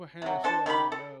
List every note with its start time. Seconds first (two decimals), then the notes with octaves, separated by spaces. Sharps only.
0.22 C3 F#3
0.44 D4 A4 C5 A5
0.66 D#3 G4 G#4 B5
0.92 A4